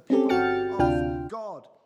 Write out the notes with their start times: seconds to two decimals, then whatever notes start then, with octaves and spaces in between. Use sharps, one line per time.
0.10 C4 C#4 G4 A4
0.29 G1 F#4 G5 F6 A6 C#7
0.79 D2 C3 D4 F4 G5 F6